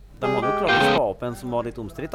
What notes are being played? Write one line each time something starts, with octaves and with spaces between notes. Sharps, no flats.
G3 G#4
G#3 G4
A#3 B3 F4 G4 G5
C#3 G#3 A3 B3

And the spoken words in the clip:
de hadde jo klart å spa opp en som var litt omstridt.